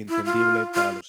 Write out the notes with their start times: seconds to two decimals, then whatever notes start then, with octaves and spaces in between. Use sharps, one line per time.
0.09 E4
0.25 F4
0.74 F4